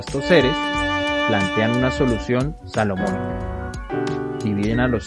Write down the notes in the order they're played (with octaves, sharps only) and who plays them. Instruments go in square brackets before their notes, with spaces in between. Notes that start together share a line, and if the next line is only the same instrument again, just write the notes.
[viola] D4 D5
[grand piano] G1 F#3 B3 F#5 G#6
B2 D3 F#4 G4
D3 A#6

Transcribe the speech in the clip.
estos seres, plantean una solución salomónica. Dividen a los